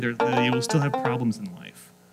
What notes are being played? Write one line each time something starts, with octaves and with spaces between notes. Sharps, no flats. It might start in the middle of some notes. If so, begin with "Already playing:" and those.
A#3 D4
C4
A#3 D4
A#3
A3
A3
C4
A#3